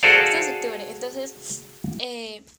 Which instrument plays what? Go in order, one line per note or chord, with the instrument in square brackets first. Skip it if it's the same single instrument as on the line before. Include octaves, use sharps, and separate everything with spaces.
[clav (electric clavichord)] F#4 G#4 A4 C5 D5 F5